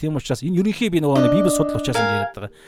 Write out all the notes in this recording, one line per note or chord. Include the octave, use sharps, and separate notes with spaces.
D4 D#5
A#4 F5 G#5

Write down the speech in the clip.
Тийм учраас энэ ерөнхий би нөгөө Библи судал учраас ингэ яриад байгаа.